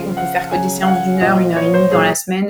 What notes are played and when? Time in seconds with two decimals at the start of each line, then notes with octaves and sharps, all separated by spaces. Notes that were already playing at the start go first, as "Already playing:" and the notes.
Already playing: C#3 F3 F5
0.17 F#5
0.51 C#3 F#3 G#5
0.82 F5
0.87 F#5
1.21 A#2 F3 D#5
1.56 C#5
1.74 C5
1.92 A#2 F#3 G#4